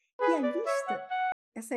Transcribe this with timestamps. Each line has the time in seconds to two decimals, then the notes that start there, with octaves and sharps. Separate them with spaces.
0.20 G#4 B4
0.43 D5
0.66 C#5 E5
0.88 F#5
1.11 F#5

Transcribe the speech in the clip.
E a lista, essa